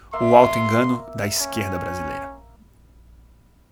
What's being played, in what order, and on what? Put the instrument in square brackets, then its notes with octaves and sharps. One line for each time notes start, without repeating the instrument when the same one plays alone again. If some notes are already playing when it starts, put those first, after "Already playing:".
[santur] A#3 E5 [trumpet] C6
[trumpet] C#4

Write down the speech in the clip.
o auto-engano da esquerda brasileira.